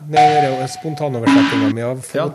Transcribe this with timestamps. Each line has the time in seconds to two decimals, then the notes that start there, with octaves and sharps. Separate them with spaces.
0.16 F#5
1.27 C#4